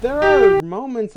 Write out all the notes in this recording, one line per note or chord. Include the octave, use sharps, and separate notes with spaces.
G4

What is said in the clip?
there are moments